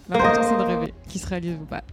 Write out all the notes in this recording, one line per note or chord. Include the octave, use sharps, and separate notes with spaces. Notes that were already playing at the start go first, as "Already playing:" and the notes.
A#3
C5
D#5